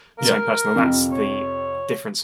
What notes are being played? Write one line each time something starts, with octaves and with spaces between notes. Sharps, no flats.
A#4
F2 C3
C#5